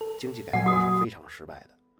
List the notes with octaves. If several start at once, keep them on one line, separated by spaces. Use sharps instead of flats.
A4
A#2 F#3 F#5 G#5
F#4 D#6